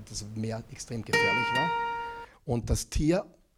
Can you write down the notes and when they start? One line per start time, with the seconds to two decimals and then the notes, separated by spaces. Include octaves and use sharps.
1.13 A#4
1.55 A#5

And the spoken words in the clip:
das Meer extrem gefährlich war. Und das Tier,